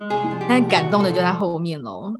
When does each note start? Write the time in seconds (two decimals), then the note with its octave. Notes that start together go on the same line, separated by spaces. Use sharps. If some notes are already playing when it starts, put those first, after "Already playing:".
Already playing: G#3
0.10 C2 G#4
0.31 F3
0.41 G4
0.50 C2
0.70 A#2 F#4
0.90 C2
1.00 A4
1.10 F3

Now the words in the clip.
但感动的就在后面喽。